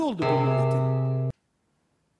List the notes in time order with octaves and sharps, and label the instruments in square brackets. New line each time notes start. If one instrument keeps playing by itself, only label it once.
[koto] C3 [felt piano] G#4 A#4